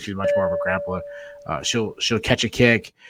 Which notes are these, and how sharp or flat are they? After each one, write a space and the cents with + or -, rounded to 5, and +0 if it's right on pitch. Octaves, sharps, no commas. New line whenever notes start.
D5 -35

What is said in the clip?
she's much more of a grappler. Uh, she'll she'll catch a kick